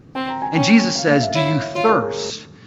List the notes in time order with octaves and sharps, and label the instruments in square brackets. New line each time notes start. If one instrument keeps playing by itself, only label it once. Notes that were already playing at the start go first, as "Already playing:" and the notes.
[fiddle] C4 [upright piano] G5
[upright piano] A#5
G#5
[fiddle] C#4 [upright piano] G5
[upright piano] F5
F5
E5
[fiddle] E4 [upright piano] C#5
[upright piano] F5
E5
[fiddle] F4 [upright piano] C#5
[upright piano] A#4
G#4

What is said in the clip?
And Jesus says, Do you thirst?